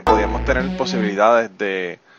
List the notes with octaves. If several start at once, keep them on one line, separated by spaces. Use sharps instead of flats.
A#1 B3 E4 A4
F#3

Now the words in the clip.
podíamos tener posibilidades de,